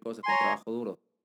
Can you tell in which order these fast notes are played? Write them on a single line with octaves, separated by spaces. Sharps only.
C6 G#5 A#5 C#5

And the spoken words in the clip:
cosa, con trabajo duro.